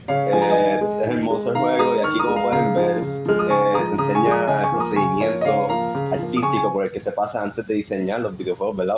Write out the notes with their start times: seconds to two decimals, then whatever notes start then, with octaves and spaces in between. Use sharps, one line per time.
0.08 C#3 C#5 F5
0.33 F3 G#3 G#5
0.41 A#5
0.50 D#5 G#5
0.57 D#3
0.81 G#3
1.06 D#3
1.30 G#3
1.55 D#3 F5 A#5
1.79 G#3 A#5 D#6
2.03 D#3 C#6 F6
2.19 A#5 D#6
2.28 G#3
2.36 F5 A#5
2.52 C#3 F5 A#5
2.77 F3 G#3
3.01 C#3
3.26 F3 G#3 F6
3.39 D#6
3.50 C#3 G#5 C#6
3.74 F3 G#3 A#5 D#6
3.98 C#3 A#5 D#6
4.15 G#5 C#6
4.23 F3 G#3
4.31 A#5 D#6
4.48 C#3 D#5 G#5
4.64 G#5 C#6
4.72 F3 A#3
4.80 A#5 D#6
4.96 C#3 G#5 C#6
5.21 F3 A#3 C#5
5.41 D#5
5.45 C#3 C#5 F5
5.69 F3 A#3 F5 A#5
5.94 C#3
6.19 F3 A#3
6.37 D#6
6.42 C#3 G#5 C#6
6.57 G#5